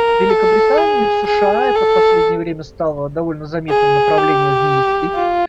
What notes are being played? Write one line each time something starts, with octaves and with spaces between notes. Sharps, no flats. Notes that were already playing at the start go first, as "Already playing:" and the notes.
Already playing: A#4
A4
G#4
G#4
A4
G#4
G4
F4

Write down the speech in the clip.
Великобритании, в США это в последнее время стало довольно заметным направлением в медицине,